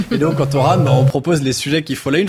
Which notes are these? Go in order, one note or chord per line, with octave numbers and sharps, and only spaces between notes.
C#3
A#2
C3
C#3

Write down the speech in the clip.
Et donc, quand on rame, bah, on propose les sujets qu'il faut la une.